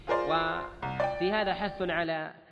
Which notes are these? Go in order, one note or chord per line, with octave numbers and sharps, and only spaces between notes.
F4 G#4 A#4 C5 D5
C2
D5 G5